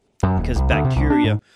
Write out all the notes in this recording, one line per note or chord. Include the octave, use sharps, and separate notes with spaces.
F#2
D#1
C2
D2
C3
C2
D4
G#2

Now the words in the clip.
because bacteria